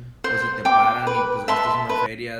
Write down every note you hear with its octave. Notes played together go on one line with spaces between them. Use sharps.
C5
G5 D6
B4
E5 A5 C6
B4